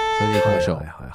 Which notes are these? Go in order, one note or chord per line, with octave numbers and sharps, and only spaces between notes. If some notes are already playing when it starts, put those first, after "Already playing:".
Already playing: A4
C5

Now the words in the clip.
それで行きましょうはいはいはいはい。